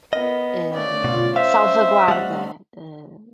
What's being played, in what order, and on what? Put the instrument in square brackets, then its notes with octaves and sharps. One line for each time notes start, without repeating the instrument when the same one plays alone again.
[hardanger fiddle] B3 [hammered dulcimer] A#4 [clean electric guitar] D#5
[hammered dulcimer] C#3 A3 [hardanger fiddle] D5
[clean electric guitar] B2 [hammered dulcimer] A3 F4
[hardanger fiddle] C5 [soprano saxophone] E5 [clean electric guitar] F5
[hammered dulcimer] C4 D#5
[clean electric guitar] G3 F5 F#5 [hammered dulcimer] A3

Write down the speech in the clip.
um, salvaguarda